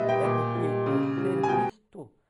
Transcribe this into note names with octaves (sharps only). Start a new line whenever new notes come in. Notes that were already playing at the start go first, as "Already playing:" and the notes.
Already playing: A#2 G3 B4 D#5 E5
G5
A#2
G3
C#3
G3
G#5
B2 G5